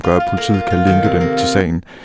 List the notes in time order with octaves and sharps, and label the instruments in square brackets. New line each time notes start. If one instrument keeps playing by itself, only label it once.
[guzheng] F4
F4
A#3
F4
F4
D#3
C3
A#3
F4